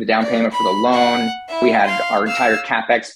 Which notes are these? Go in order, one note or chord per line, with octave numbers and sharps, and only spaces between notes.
D5
B5
F#5
E4 E5
F5 C6
F5 E6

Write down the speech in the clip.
the down payment for the loan, we had our entire capex